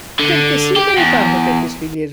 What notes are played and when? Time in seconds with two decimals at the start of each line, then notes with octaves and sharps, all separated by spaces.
0.19 D3
0.76 G4
0.98 E2